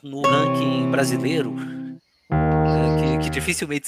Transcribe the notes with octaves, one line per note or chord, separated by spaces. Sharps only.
C3 E3 C4 C#5
D#2 D#3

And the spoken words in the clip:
no ranking brasileiro, né, que, que, dificilmente